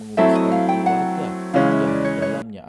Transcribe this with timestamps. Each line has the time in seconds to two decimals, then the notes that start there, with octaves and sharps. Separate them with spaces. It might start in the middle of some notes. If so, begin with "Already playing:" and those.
0.17 F#3 A3 C4 E4 A4 E5
0.35 D#5
0.52 F5
0.69 G5
0.86 F#5
1.53 C#3 E3 G#3 C#4 F5
1.71 E5
1.87 D5
2.05 C#5
2.22 C#5